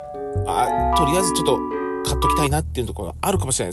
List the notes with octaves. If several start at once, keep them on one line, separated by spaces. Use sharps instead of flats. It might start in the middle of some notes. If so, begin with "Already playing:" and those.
Already playing: D5 F#5
C#4 G#4
A5
B3 F#4 A4 F5 G#5
B5 D6
B3 D4 F#4 A4
C#4 F#4 A4
D4 F#4 A4 B5 D6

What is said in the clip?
あ、とりあえずちょっと買っときたいなっていうところがあるかもしれない。